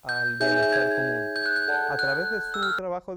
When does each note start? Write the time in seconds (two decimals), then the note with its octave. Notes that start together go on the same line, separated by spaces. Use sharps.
0.09 G6
0.40 D#4 G#4 C#5 E5 G#5 G6
0.63 G6
0.72 G#6
1.36 G6
1.46 F#6
1.56 G6
1.68 A4 D5 F#5 A5
1.99 F#6
2.54 E6
2.63 F6